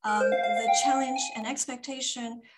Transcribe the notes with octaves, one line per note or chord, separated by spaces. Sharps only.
A#4
C5
F5
F5
F5
G5
G#5